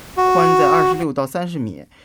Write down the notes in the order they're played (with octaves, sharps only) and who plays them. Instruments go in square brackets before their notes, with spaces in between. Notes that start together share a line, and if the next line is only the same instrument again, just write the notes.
[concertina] F#4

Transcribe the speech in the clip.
宽在二十六到三十米。